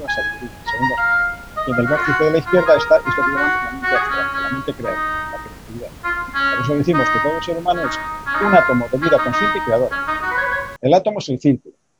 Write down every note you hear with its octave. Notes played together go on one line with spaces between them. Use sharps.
G#5
A#5
A#5
F5
D#5
F5
F#4
F4
F#4
F4
A#4
G#4
A#4
F4
F4
F#4
F#4
G#4
C#4
C#4
D#4
F4
C#4
D#4
C#4
D#4
C#4
D#4
F4
C#4
D#4
D#4
C#4
D#4
F#4
B4
C#5
B4
C#5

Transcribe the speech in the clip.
la sabiduría, el segundo aspecto. Y en el vértice de la izquierda está eso que llamamos la mente abstracta, la mente creadora, la creatividad. Por eso decimos que todo ser humano es un átomo de vida consciente y creadora. El átomo es el círculo,